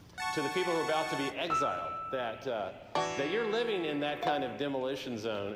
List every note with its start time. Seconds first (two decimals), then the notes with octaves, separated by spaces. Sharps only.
0.18 F#5 A5 C#6
1.50 E6
2.95 E3 D4 F#4
4.23 F5 F#5